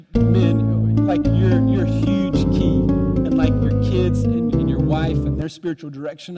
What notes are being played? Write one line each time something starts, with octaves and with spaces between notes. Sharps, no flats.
A1 A#3
A2
C#4
D4
A1 A2 C#4
C4
C#4
D4
C#4
G#1 F#2 D3 C4
C4
C#4
C4
C4
G#1 G#2 B3
A#3
B3
B3
A#3
C#2 C3 E3
D#3
D#3
D3